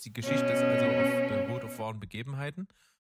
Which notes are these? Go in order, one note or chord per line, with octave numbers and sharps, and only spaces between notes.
B2 C#4